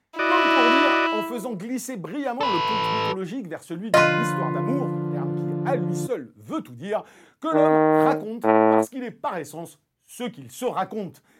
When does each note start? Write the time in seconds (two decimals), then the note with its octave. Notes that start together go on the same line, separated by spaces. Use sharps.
0.19 E4 F#4 D5 D#5
2.41 A4 B4
3.94 D3 F3 F4 B4 D#5 C6
7.53 D#3
8.44 A2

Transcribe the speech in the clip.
Comme pour dire, en faisant glisser brillamment le conte mythologique vers celui d'une histoire d'amour, terme qui à lui seul veut tout dire, que l'homme raconte parce qu'il est par essence ce qu'il se raconte.